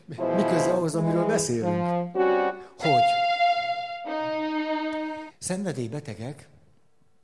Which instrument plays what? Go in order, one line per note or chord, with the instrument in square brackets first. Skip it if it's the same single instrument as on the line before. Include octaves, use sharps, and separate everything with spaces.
[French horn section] B2 E3 F3 G#3 E4 C5
E3 G#3
F3
G3 C4 C#4 F#4
[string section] F5
D#4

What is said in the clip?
mi köze ahhoz, amiről beszélünk. Hogy szenvedélybetegek